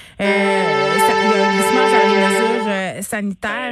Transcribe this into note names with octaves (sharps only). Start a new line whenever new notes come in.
G3 A4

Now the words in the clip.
euh, il y a un glissement vers les mesures euh, sanitaires.